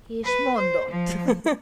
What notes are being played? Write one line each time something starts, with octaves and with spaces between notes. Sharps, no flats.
B4
C5
F3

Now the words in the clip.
és mondott.